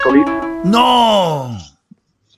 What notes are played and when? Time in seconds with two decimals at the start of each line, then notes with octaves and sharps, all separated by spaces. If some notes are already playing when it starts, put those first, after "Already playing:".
Already playing: C#5
0.09 C#4
0.26 E4
0.42 E4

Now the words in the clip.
COVID. ¡No!